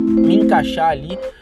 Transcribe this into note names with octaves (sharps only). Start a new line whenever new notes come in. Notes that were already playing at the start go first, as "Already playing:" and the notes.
Already playing: A3 C4 E4
C5
C5